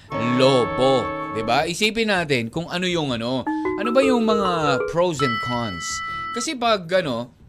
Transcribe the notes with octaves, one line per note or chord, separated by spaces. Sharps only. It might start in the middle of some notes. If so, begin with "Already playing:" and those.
D#3 C#4 A4 C#5 C#6
D#4
F#4
E6
A4
A#4
C6
B4
G#4
E6 B6